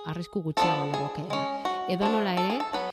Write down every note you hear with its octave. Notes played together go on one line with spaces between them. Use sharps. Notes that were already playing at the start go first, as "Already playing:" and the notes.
Already playing: G#4
F3 B3 D4 A4
G#4
G#3 C#4
F#4
F3 A3 D4
A4
G#4
A4
F#3 B3 B4